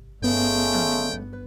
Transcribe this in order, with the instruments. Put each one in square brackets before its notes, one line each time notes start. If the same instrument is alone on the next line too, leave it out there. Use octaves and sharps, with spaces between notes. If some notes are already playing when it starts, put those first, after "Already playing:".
[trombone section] C#3 G#3 A3 [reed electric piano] B3 [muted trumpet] G5